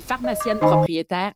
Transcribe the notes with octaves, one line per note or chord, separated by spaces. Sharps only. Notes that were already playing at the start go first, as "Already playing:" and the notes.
D#5
D6
D#3 D#4 C5 D#5 G#5 B5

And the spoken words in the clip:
pharmacienne propriétaire